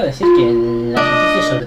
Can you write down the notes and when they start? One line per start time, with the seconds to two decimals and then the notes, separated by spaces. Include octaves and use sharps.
0.23 F4
0.97 D4 D#5